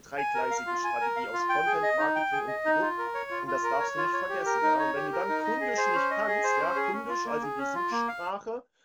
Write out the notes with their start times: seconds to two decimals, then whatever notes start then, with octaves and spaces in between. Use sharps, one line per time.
0.18 G#5
0.34 A#4
0.51 F5
0.67 F4
0.84 G#5
1.00 A#4
1.16 F5
1.34 F4
1.49 G5
1.66 G#4
1.83 D#5
1.99 D#4
2.16 G5
2.32 G#4
2.48 D#5
2.65 D#4
2.82 F4
2.98 A#4
3.15 C#5
3.31 F4
3.47 F4
3.63 A#4
3.80 C#5
3.97 F4
4.13 C#5
4.29 G4
4.46 A#4
4.63 D#4
4.79 C#5
4.96 G4
5.12 A#4
5.29 D#4
5.44 D#5
5.61 G#4
5.77 C5
5.94 C#4
6.11 D#5
6.27 G#4
6.44 C5
6.60 C#4
6.76 G#4
6.93 C#4
7.09 F4
7.26 A#3
7.43 G#4
7.58 C#4
7.75 F4
7.92 A#3
8.08 F5